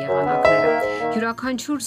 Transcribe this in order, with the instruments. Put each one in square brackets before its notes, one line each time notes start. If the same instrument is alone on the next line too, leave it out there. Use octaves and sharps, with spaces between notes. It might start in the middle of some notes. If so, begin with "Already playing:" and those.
Already playing: [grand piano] E5
[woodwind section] F#2
C#3 G#3 B3
[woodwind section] G#2 [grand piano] E5
[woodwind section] D#3 A#3
G#2
D#3 A#3